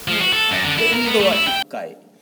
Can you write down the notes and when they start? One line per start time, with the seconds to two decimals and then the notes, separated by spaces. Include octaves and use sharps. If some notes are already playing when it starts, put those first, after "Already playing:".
0.08 F3
0.20 F#4
0.33 A4
0.51 F#2
0.65 D3
0.78 E4
0.93 A#4
1.05 B3
1.20 A3
1.33 E4
1.47 G5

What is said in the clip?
はい。はい、で運動は1回